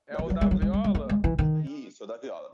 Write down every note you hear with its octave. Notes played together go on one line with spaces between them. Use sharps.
E3
F#3
G#3
F#3
G#3
G#3
G#3
A3
G#3
E3
D#3